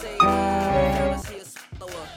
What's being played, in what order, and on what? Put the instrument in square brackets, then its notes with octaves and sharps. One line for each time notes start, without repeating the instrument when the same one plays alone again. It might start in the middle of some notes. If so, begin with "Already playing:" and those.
[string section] E2 [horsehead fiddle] G3 [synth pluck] D#6
[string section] C2 C#3 C#5